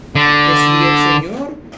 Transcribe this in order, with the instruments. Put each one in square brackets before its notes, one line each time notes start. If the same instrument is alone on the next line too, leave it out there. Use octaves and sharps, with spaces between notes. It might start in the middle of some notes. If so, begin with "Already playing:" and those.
[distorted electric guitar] D3